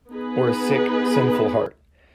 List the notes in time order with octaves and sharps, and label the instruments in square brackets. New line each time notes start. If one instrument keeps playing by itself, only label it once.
[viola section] B3 D#4 G#4 B4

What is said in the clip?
or a sick, sinful heart?